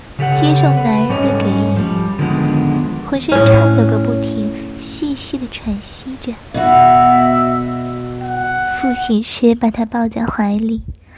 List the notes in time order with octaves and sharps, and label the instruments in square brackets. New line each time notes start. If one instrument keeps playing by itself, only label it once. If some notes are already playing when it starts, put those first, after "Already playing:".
[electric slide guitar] C#3 G4 A4 F#5
B4
G#2 G3 C#4 A4 C#5 D#5
F3 G3
D3 D#3 F3 G#3 A#3 B3
[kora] A2 C#4
[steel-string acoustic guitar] B2 F#4 [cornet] E5
[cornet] F#5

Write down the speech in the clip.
接受男人的给予，浑身颤抖个不停，细细的喘息着。父亲时把他抱在怀里，